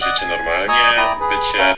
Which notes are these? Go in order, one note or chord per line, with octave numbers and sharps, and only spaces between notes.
D5 D#5 F#5
G#5
D#5 G#5 A#5 C#6 D#6 E6
E4 D5 G5 A#5 D#6
G#4 B4
C#4 A#4 E5 F5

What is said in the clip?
życie normalnie, bycie